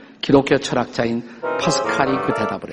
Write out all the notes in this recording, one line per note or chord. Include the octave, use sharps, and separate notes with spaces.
B2 E3 C4 C#4 D#4 A#4
C4 C#4 G4 G#4 C5 E5
E2 A2 F3 A#3
G2 D3 D#3 F#3 G3 A3
A4 A#4 D5 E5 F5 D6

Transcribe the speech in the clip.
기독교 철학자인 파스칼이 그 대답을